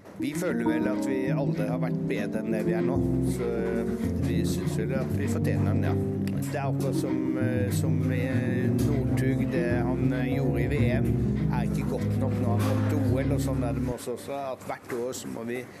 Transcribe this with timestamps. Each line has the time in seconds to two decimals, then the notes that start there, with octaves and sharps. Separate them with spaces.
0.19 D#4
0.35 F3
0.50 A#3
0.66 D#4
0.80 G#3
0.96 C#4
1.11 C#4
1.27 D#3
1.43 E3
1.58 C4
1.73 E3
1.88 G3
2.03 D4
2.19 A3
2.34 A3
2.50 F3
2.65 F3
2.80 C3
2.95 C2
3.11 C3
3.26 F#3
3.42 G#4
3.57 F#3
3.72 A#3
3.88 A3
4.03 F2
4.18 C#3
4.33 F3
4.49 F#3
4.64 D3
4.79 F#3
4.95 A3
5.10 G2
5.25 A#3
5.41 D3
5.56 G2
5.72 C4
5.87 G3
6.03 G2
6.18 G3
6.33 C#3
6.48 C#4
6.64 C#3
6.79 F#3
6.94 D#4
7.10 D#4
7.25 D#4
7.40 A#2
7.56 G2
7.71 D#3
7.86 D#3
8.02 C4
8.17 C#4
8.32 A#2
8.47 F#3
8.63 A#2
8.79 C2
8.94 C4
9.09 C2
9.25 C4
9.40 A3
9.55 F3
9.71 C2
9.86 C3
10.02 C#3
10.17 B3
10.32 C#3
10.47 D2
10.63 C2
10.78 A#2
10.93 F#3
11.09 C2
11.24 G#3
11.39 D#3
11.55 G#3
11.70 D#3
11.85 B3
12.00 G#2
12.16 B3
12.31 F#3
12.47 G#2
12.62 C4
12.77 G#2
12.93 C4
13.08 C#2
13.24 C#2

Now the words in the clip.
Vi føler vel at vi aldri har vært bedre enn det vi er nå, så vi syns vel at vi fortjener den, ja. Det er akkurat som, som Northug, det han gjorde i VM. Er ikke godt nok når han kommer til OL. og sånn er det med oss også, at Hvert år så må vi